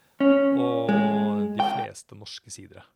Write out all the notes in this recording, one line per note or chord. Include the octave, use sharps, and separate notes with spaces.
C#4
G#3
G5